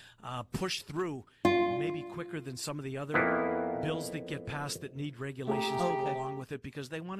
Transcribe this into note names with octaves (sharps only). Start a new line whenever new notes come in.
F4
F2 A#3 B3 E4
A3 G4 G#4 A#5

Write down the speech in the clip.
uh, push through maybe quicker than some of the other bills that get passed that need regulations to go along with it because they want